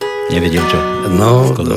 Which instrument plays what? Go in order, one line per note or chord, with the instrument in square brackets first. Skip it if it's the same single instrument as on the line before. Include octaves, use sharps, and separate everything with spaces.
[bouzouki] G#4 [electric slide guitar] B4
[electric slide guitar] F#3 [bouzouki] B3 D4 D#4